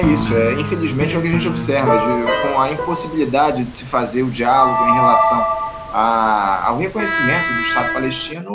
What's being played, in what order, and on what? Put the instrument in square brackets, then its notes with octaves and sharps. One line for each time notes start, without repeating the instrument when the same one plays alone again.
[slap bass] A1
G#2
E3
A#2
[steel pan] A4 D5
C5 D#5 B5
B4
[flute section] E5 A5 D6
[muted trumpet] E4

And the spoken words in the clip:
é isso. É, infelizmente é o que a gente observa, de, com a impossibilidade de se fazer o diálogo em relação a, ao reconhecimento do Estado palestino,